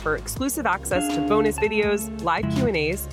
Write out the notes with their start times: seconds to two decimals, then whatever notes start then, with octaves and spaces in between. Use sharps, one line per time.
0.96 D4 G#4 F5
1.58 A3 A5
2.43 F2 C#3 G#3 E4